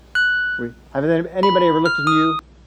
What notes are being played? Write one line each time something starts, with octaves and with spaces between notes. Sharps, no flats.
F#6
B5
F6
D#6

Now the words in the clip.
we, anybody ever looked at you